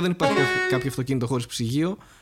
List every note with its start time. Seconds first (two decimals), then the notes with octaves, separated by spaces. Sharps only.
0.22 C#4
0.29 G#3
0.36 F#4